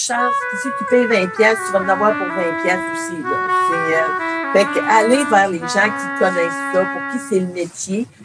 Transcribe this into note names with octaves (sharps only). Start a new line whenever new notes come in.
C#5
B4
C#5
B4
A4
G4
F#4
C#4
D4
E4
F#4
F#4
G4
F#4
E4
C#4
D4
E4
D4
B3
C#4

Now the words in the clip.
chances que si tu payes 20 pièces, tu vas en avoir pour 20 pièces aussi. Là. C'est, fait qu'aller vers les gens qui connaissent ça, pour qui c'est le métier,